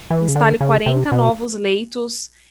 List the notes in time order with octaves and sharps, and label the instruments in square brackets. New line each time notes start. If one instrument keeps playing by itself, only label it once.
[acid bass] E3
C#3
D3
C#3
C3
B2